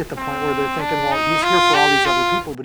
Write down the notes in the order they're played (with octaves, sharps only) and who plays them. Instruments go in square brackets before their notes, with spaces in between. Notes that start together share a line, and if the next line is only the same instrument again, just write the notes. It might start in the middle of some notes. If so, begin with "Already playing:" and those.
[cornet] C4
D4
D#4
F4
G4
F4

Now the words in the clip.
at the point where they're thinking, well, he's here for all these other people, but